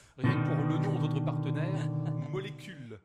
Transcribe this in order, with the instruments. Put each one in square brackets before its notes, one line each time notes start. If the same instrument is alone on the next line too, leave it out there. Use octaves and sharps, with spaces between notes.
[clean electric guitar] B2 D3 D#3